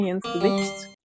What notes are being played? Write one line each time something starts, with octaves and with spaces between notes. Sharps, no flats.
A#3
G3
C6